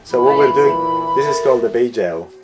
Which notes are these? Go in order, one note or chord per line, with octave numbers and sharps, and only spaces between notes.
A#2 E3 B5
A4 A#4 E5